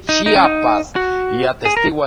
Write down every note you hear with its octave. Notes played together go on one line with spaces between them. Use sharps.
D#4
D#4
C#4
D#4
F#4
G#4
A#4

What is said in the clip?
Chiapas y atestigua